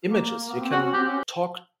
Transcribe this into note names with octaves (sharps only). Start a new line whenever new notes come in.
A#3
A#3
B3
C4
C#4 F#4
C#4
C4 G4
C#4